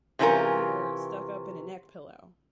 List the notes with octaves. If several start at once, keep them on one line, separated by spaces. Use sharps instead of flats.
C3 E3 C#4 F4 A#4